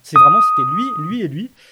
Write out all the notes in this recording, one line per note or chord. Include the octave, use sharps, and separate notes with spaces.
D#6